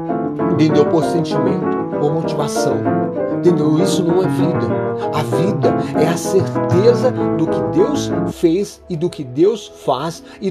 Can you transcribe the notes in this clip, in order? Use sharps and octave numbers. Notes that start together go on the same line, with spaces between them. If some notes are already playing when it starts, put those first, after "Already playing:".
Already playing: E3
A3 C4 F4
D3
F3 A3 C#4 E4
A#2
F#3 A3 D4 F#4
G3
C4 F4 A#4
D#3
G#3 B3 E4
F#3
A3 C#4 F#4
E3
G3 B3
E3
G3 A#3 D#4
A3
D4 F4 A#4
A2
F3 A3 C4 F4
B3
D4 G4 C5
D#3
F#3 A3
C#3
F3 A#3 D4 G4
D#3
F#3 A#3
C#3
F#3 B3 D#4
A#2
G3 A#3
A#3
D#4 G#4
A#2
G3 B3 E4 G4
C3
E3 A3 C4 F4
C#3
F3 G#3 C4 F4
E3
G#3 B3
B2
G#3 B3 E4 G#4
B2
F#3 A3
A2
E3 A3
E3
G#3 B3 D#4 G4
E3
A3 C#4 E4
A2
F3 G#3 C#4